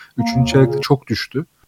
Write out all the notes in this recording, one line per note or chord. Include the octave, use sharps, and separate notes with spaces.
A#3
D#2
A#2
C#3